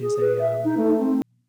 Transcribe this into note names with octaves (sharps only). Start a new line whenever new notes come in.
G#4
B4
E5
D#4
A3
C4